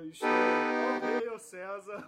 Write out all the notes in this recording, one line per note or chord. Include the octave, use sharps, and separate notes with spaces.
B3 D#4 G4 A4 B4
B3 D#4 G4